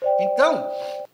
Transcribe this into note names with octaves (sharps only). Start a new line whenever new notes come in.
C5 D5 G5